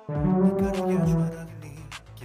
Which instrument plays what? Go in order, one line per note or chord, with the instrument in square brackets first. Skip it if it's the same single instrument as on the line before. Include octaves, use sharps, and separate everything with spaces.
[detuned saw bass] D3
F#3
G3
G3
F#3
E3